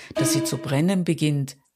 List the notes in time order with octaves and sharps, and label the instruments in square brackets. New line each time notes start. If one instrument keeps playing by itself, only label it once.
[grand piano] D#4 [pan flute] E4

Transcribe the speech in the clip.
Dass sie zu brennen beginnt,